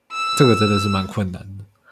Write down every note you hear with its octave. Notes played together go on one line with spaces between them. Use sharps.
E6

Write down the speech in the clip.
这个真的是蛮困难的。